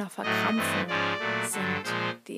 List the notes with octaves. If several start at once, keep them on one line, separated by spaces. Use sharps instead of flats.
A2 F#3 A3 D#5
G2 E3 A3 C4
G#2 F3 G#3 C#4 D5
A#2 F#3 A3
G2 D3 F#3 A4
A#2 F3 G#3 C5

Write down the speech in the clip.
einer Verkrampfung sind, die